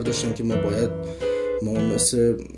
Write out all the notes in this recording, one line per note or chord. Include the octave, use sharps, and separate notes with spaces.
G#2 D3 D#3 G#3 A#3 F4
F#2 E3
D4 G#4 A4 B4 C5
E3 B3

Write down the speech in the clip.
داشتن که ما باید ما مثل